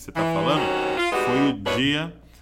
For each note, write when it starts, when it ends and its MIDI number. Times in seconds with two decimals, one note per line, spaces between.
0.15 0.55 52
0.55 0.97 48
0.55 0.97 51
0.55 0.97 54
0.55 0.97 61
0.55 0.97 66
0.97 1.08 65
1.12 1.48 55
1.12 1.48 56
1.12 1.48 59
1.12 1.48 63
1.12 1.48 66
1.12 1.48 67
1.66 1.75 39
1.66 1.75 47
1.66 1.75 62
1.66 1.75 64
1.66 1.75 71
1.66 1.75 73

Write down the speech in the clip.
você tá falando, foi o dia.